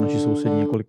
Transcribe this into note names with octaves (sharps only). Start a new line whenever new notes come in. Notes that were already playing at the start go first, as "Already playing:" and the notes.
Already playing: D3
D3